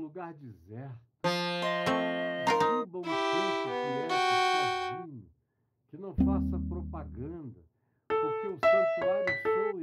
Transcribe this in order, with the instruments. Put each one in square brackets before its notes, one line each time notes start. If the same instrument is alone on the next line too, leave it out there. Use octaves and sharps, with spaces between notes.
[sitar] F3
[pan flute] D#5 [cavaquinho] C6
[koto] A3 C4 [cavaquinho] C#6
[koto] D#4 F4 A#4 [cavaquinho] A#5 C6
[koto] D#4 [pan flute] D#6
[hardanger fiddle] E4 G4
B3
F#4 G5
[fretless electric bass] D#2 G3 C4
[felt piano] A4
E5
C#5
B6
A4